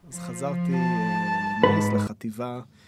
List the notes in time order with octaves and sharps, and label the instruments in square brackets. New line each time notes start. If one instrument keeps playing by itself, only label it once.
[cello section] F3
[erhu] A5
[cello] G#2 [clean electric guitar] B4